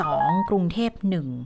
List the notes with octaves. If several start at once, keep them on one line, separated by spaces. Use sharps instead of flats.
D#6
E5
G#5
A#5